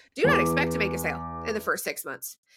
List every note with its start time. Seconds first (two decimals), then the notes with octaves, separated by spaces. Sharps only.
0.24 E2 D6